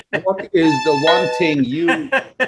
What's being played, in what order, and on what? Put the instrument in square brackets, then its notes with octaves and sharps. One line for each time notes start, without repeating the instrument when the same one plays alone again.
[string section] A5
[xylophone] B4 D#5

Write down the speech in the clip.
what is the one thing you,